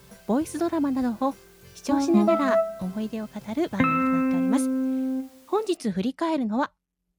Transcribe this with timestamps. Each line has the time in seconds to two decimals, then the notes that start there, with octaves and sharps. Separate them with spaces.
1.89 C#4
2.14 G#3
2.28 E5
3.80 C4 E6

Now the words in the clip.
ボイスドラマなどを視聴しながら思い出を語る番組となっております。本日振り返るのは、